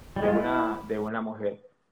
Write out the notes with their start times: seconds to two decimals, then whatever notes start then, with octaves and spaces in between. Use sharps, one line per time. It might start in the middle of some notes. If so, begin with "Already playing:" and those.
0.16 G3
0.22 G#3
0.28 F4
0.33 E4